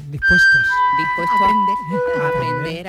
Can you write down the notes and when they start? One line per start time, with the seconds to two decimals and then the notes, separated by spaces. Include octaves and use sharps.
0.24 G6
0.71 B5
1.93 B4